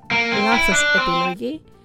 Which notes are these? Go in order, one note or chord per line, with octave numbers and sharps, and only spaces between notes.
A#3
C4
E4
D4
C4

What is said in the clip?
λάθος επιλογή